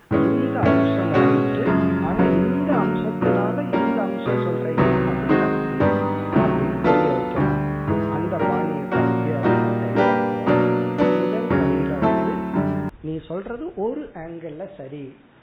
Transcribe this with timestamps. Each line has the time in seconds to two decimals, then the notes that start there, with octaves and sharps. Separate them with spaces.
0.11 A2 E3 G#3 C#4
0.63 A2 E3 A3 C#4
1.14 B2 G#3 C#4 F#4
1.66 F#2 C#3 F3 G#3
2.18 F#2 C#3 F#3 B3
2.70 D3 F#3 A#3
3.21 B2 F#3 B3 D4 F4
3.73 G3 A#3 C#4 F4 A#4
4.26 B2 G#3 B3
4.77 C2 C3 D#3 F#3 B3
5.29 D#3 G#3 C4 D#4 F#4
5.80 G#2 D#3 G3 B3 D4
6.32 C#2 C3 D#3 F#3 A3
6.84 F#3 B3 D4 F4 A4
7.36 D2 D3 G3
7.87 G#2 E3 G#3
8.39 F#3 A#3 D4 G4 A#4
8.92 A#2 F3 A#3 C#4 F#4
9.43 A#2 G3 A#3 D#4 F#4
9.95 G3 A#3 D4 G4 B4
10.46 B2 F#3 A#3 D4
10.98 F#3 B3 D4
11.50 D2 C#3 F#3
12.02 F#3 A3 C4 E4 A4
12.54 F#2 D3 G3